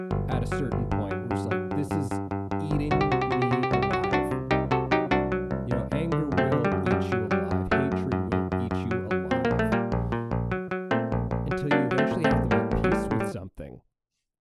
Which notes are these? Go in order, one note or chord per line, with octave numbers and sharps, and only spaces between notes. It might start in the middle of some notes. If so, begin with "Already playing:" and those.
Already playing: F#3
G1
G1
F#3
G1
G2
F#3
G2
F#3
G2
G2
G2
G2
G2
G1
C2 F#4
G4
C3 F#4
G4
C3 F#4
G4
C3 F#4
G4
C2 F#4
G4
F#3 F#4
G4
C2 D4 F#4
C3
C2 D#4 G4
C3 F#4 A4
F#3 D#4 G4
C2 D4 F#4
F#3
C2
C2
C2
D3
F#2
A3 C4
D3
G3
F#2
F#3
F#2 G3
F#3
F#3 G3
F#2
F#2 F#3 A3
F#2
F#2
F#2
F#2
F#2
F#3
F#3
A#2 C4
A#3
A#1
A3
A#2 G3 A#3
A#1
A#2
A#1
F#3
F#3
A#2 A3 C4
A#1
A#1
F#3
F#3 A#3 D4
F#3
A3 C4
A#2
A3 C4
A#1
A2 G3 A#3
A1
F#3
A2 G3
A2
G3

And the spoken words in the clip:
at a certain point. We're just like, this is eating me alive. You know, anger will eat you alive, hatred will eat you alive until you eventually have to make peace with something.